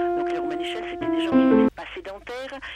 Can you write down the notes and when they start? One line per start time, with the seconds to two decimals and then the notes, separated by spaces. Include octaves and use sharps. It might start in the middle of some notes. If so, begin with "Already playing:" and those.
Already playing: F4
1.01 E4
1.32 C4
1.51 A3